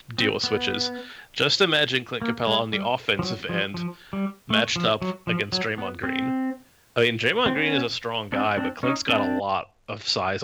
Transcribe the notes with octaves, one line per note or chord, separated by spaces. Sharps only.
C4
B3
A#3
G#3
G3
F3
F#3
F3
F3
G3
A3
F3
F#3
F3
F#3
B3
C4
C4
B3 C#4
C4 D4
C4 D4
C#4 D#4
C4 D4